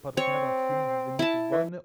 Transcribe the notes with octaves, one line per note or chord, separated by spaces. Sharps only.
C4 C#5
E4 A5
E3